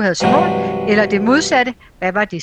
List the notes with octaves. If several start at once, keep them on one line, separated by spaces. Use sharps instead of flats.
G2 C3 E3 F#3 G#3 F#4